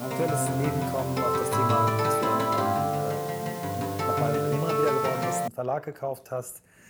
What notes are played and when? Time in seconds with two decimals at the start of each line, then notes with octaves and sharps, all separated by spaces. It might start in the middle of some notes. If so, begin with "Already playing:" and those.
Already playing: C3 G3
0.11 A#3
0.28 C3
0.46 F2
0.64 F2
0.81 G3
0.99 F2
1.16 C4 A4
1.34 G3 G4
1.51 A2 E4
1.69 A2 E4
1.87 G3 D5
1.99 A4
2.04 G3 G4
2.22 C4 E4
2.39 G3 E4
2.52 F4
2.58 G2 G4
2.75 D3
2.93 D3
3.10 F3
3.29 F3
3.46 F3
3.63 G2
3.81 G2
3.98 F3 A4
4.17 D3
4.34 D3
4.52 A3
4.69 A3 A4
4.87 A3 A4
5.04 F3 A#4
5.22 F3 D5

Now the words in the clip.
aktuelles Leben kommen, auf das Thema, dass du dann irgendwann äh, nochmal Unternehmerin wieder geworden bist, einen Verlag gekauft hast